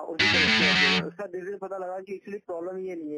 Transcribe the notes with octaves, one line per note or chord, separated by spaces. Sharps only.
G#2
F#2
A2
F#2
F#2